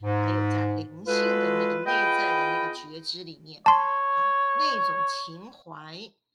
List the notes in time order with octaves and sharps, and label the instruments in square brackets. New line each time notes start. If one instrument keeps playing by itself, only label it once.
[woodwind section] G#2
G#3 F4 F#4 A4 B4
B3 F4 G#4 B4 D#5 G5
[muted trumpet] C#5 [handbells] A5 C6